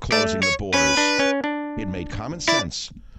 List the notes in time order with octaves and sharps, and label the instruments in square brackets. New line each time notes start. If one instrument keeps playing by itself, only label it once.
[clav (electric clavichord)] A3 [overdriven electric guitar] D5
[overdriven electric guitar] C#5
[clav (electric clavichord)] C#4 [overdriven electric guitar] B4
[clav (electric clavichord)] D4
C#4
D4
[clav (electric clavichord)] E4 [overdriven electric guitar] D5